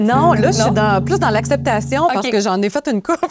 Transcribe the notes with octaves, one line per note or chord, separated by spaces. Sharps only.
E2 C#3 A#3 G#4 A5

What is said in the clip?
non, là, je suis dans- plus dans l'acceptation parce que j'en ai fait une coupe.